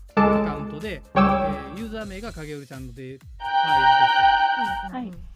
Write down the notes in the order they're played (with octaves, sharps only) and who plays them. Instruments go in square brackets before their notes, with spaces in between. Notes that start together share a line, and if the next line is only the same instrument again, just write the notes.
[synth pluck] C#2 G#3 A4 A5 D6
C#2 G3 C#5 G5 D6 E6
[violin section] G5 A#5 F#6 G6